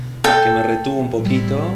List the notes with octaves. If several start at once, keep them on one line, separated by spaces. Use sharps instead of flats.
A4 G5